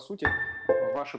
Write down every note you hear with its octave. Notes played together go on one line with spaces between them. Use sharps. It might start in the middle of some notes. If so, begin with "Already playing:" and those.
A6
C5